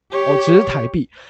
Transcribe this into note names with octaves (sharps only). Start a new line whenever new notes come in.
G4 C#5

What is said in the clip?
哦，其实台币，